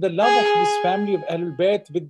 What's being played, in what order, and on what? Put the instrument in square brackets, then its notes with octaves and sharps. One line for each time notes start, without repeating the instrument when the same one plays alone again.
[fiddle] G#4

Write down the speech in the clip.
the love of this family of Ahlul Bayt with